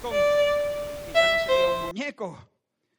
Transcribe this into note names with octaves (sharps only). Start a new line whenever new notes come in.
D5
E5
C5